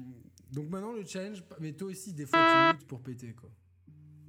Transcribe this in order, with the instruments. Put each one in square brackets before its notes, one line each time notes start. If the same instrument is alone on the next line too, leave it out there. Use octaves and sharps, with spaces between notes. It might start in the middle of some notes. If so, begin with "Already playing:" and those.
[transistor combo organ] E4